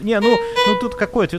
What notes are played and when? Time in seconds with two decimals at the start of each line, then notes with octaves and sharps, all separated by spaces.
0.22 A#4
0.56 B4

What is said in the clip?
не, ну, ну тут какое-то,